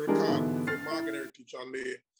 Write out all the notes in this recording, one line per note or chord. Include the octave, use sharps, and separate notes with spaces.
E3 G3 G#3 D4 G#4 A#4
G#2 B2 D3 E3 B3 E4
F6 A6 C7
E4